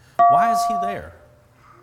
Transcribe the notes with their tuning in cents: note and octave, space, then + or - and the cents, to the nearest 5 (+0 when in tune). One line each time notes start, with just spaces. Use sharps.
F5 +0 D6 -40